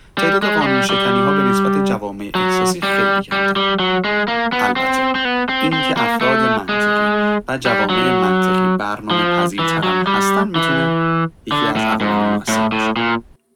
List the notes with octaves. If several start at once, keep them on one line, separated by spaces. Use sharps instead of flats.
G3
G#3
G#3
G3
G3
F#3
G3
G3
G3
F#3
G#3
A#3
B3
C4
C4
B3
C4
C4
A#3
A3
G#3
G3
F#3
F3
E3
F#3
G3
E3
D3
A2
G#2
A2
A2
A#2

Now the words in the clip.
تعداد قانون شکنی ها به نسبت جوامع احساسی خیلی کمتره. البته اینکه افراد منطقی و جوامع منطقی برنامه پذیرترم هستن می‌تونه یکی از عوامل موثر باشه.